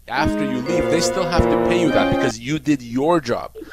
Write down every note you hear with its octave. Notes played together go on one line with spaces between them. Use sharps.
G#3 D#4
A#2 B3 F#4 C5 F5
A#2 E3
C#4 F4 D#5 G5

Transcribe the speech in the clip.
after you leave, they still have to pay you that because you did your job.